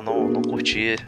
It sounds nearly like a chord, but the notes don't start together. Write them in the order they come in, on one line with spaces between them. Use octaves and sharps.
G#4 D4 F#4 A#3 B3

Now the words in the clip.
Não, não curti.